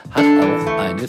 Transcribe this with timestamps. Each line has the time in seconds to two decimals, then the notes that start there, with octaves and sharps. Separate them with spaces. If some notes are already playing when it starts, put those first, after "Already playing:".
0.17 D4 A4
0.42 E3
0.67 A3